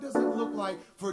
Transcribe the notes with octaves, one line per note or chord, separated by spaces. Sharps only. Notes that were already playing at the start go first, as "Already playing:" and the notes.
A#3 D4 F#4 A4 B4 D5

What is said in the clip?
does it look like for